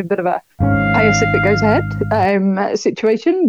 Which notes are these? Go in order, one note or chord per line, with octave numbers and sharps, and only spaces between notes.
G#1 G#2 C#4 F5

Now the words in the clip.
of a bit of a pay us if it goes ahead um, situation.